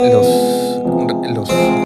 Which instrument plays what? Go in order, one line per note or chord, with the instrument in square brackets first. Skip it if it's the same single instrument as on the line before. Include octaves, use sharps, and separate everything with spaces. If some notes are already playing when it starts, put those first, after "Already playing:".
Already playing: [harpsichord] B3
[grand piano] C3 F3 G#3
C3 F3 G#3
[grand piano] C3 F3 G#3 [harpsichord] C4